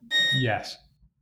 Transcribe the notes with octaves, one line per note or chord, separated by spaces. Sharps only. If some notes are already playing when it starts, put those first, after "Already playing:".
A#6